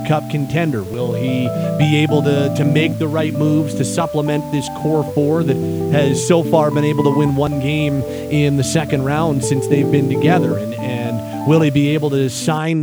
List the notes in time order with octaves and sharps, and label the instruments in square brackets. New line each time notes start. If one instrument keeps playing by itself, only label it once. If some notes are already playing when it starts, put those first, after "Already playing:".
Already playing: [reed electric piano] B2 A3 D4 E5 G5
B2
A3 D4
A2
A4
E3 G3 B4
D5
A2 E5
E5
E3 G3
D5
A2 G5
E3 B3 D4 E5
A2 D5
E3 B3 D4
A2
G3 B3 D4
D5
A2 B4
G3 B3 D4
D2 D5
D3 B3 D4 A5
D2 A5
G5
D3 B3 D4 G5
D5
G2 B4
G4
E3 B3 E4
G4
G2 E4
G4
E3 B3
A4
B2
A3 D4
B2 B5
A3 D4 B5
A5
B5
E2 G5
B2 B3 D4 D5
E2 D5
A4
B2 B3 D4 B4
E2 E5
B2 A3 D4 E5
E2 D5
B2 A3 D4
A2 A4
G4
E3 B3 D4 E4
G4
A2
A4
E3 B3 D4
B4
A2 D5
A3 D4 A5
A2 E5
A3 D4 G5
A5
G5
B2 D5
B3 D4
B2
B3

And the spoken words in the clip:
cup contender? Will he be able to to make the right moves to supplement this core four that has so far been able to win one game in the second round since they've been together? And and will he be able to sign